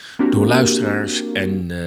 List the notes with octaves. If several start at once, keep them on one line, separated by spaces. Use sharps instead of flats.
A#3 C4 D4 F#4 G4 A#4